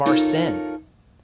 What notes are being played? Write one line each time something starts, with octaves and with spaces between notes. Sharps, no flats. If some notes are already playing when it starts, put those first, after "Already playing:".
D#4 F4 A4 A#4 C#5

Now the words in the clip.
our sin,